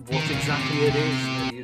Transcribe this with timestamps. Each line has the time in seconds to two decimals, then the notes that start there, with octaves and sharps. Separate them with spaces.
0.12 D#3
0.27 C3
0.32 C#3
0.51 C3
0.90 C3